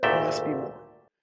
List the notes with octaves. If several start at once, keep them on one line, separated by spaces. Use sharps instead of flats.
G#1 D2 A#2 A3 E5 G5